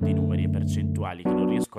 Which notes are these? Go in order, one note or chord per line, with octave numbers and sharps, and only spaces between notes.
F#2 D3 A3
F#3 B3 D4 F#4